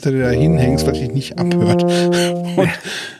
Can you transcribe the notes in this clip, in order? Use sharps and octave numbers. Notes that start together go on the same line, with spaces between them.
D#2
F3